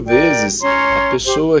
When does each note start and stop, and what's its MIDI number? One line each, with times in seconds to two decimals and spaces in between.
0.07 0.45 70
0.07 0.45 74
0.07 0.45 79
0.62 1.13 61
0.62 1.13 73
0.62 1.13 82
0.62 1.13 84
1.25 1.36 67
1.25 1.36 72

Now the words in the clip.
vezes, a pessoa